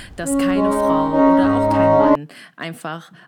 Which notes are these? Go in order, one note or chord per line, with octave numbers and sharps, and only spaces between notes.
C#4
G#3
D#4
C#4
C#4 D#4
G#2 D#4
C#4 D#4
G#3 D4